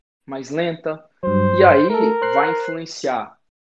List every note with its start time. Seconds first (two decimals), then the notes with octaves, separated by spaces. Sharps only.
1.23 G2 F#3 C5
1.90 A3 A4 A#4
2.22 C5 F#6 C7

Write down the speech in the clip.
mais lenta, e aí vai influenciar